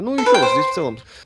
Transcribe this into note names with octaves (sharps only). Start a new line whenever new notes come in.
A4
B4
G5
C5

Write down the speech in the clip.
Ну, еще раз, здесь в целом